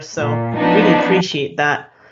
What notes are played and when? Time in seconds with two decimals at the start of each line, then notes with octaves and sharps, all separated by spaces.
0.18 A#2
0.55 F3 B3 D4 D#4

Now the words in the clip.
So really appreciate that.